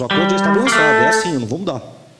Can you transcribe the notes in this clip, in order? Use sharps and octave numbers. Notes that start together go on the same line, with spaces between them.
G3
A#3
A3